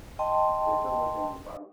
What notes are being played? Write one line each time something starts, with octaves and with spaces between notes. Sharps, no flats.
D#5 G5 A5 C6